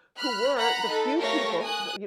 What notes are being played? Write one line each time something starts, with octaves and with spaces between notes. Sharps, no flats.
B5 F6 F#6
F#5 A#5 B5 F#6
D#4 A4
A3 G4 A#4 C#5 F5 A#6
G#5 D#6 F#6